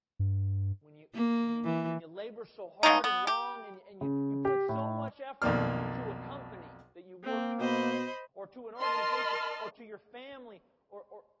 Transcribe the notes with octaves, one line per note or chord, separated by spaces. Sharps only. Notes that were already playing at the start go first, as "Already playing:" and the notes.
G2
A#3
E3
C#3 G#3 A3 D#4
B3
G4
C#3
G4
A2
B1 F2 D#3 A#3 D5 F6
A#3 C4
B2 C5 D#5 B5
A#4 D#5 A5 C6 F6